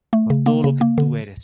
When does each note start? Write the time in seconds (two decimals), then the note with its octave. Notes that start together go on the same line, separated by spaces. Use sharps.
0.13 A3
0.30 C#3
0.46 A#3
0.64 C#3
0.81 A#3
0.98 D3